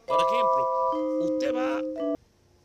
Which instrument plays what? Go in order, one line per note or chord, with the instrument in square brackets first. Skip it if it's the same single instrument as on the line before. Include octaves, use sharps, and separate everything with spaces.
[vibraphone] C5 E5 B5 D6
D#4 C5
D4 B4 E5